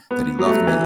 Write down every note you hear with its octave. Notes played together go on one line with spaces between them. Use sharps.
B3
F#3
A3
F#3
E3